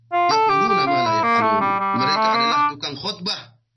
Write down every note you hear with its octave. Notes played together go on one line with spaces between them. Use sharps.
F4
A4
G4
G4
F4
E4
A#3
A3
G3
G3
G3
A3
A#3
D4